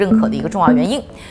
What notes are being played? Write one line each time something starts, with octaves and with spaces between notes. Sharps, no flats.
A3
B3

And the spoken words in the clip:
认可的一个重要原因。